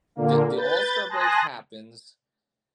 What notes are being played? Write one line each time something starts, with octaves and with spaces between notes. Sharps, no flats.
A#2 D3 A#3
B4 G6 A6
G#5 A5 C6 D#6 F#6 A#6